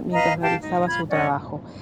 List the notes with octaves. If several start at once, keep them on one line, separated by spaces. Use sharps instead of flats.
B4 D#5 F5 A#5
G4 F5 G5 A5
D#4
F4 B5 G#6
C#4 D5 D#5 F#5